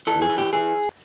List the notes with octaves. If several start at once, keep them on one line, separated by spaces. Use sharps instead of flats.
E3 A4
G#4
E3
G4
E3 G#4